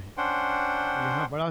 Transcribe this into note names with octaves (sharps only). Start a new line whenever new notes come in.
C#4 D4 C5 F#5 G5 C6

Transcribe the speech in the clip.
है। और यहाँ बड़ा